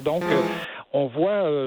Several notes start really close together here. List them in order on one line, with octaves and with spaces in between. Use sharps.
F3 G#3 E3